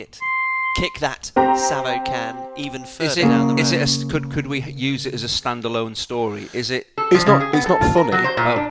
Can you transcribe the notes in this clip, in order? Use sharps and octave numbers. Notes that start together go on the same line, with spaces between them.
C6
C4 G4 A#5
C#3 A#3
A4
F3
C#3
G#4
B3
A4
F4
A#4
F#3
C5
A#2
D4